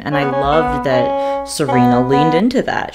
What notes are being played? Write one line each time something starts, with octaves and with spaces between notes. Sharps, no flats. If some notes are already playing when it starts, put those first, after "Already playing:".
C#4
B3
C#4
B3
C#4
C#4
B3
B3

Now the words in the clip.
And I loved that Serena leaned into that.